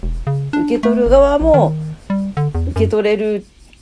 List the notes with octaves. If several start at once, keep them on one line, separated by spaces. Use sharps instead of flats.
E1
C#3
D4
A3
G1
A#1
D#3
G3
D3
E2
F#2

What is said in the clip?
受け取る側も受け取れる